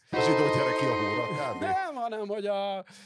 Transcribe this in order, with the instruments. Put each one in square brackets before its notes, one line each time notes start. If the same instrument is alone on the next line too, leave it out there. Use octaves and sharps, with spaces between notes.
[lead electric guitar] D#4 [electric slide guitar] E4 C5 [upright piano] F#4 A4 [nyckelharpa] D#5 C6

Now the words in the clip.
Zsidó gyere ki a hóra, kb. nem, hanem hogy, a,